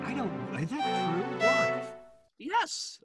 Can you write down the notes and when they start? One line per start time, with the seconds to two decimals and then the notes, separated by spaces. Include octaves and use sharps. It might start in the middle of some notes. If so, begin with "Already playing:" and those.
Already playing: F#2 D3 G3 C4
0.79 C3 F#3 B3 F#4 A4 G5
1.41 E5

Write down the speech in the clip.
I don't. Is that true? Why? Yes.